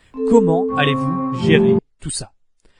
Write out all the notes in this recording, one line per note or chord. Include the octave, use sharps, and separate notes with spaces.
C4 A4
C#3 C4 C#6
G2 B2 F3 A3 G4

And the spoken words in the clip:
Comment allez-vous gérer tout ça?